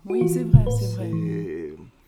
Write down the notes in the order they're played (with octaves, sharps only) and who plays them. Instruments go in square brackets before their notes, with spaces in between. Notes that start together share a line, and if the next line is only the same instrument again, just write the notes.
[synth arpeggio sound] F#4
E3 F4
A2 B4
E3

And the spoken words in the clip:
Oui, c'est vrai, c'est vrai.